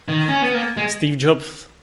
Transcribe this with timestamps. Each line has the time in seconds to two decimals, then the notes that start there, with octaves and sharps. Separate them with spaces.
0.09 D#3
0.29 C#4
0.42 B3
0.54 A#3
0.77 G#3